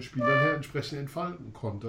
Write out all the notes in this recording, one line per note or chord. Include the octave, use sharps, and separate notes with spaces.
D5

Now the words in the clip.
Spielern her, entsprechend entfalten konnte.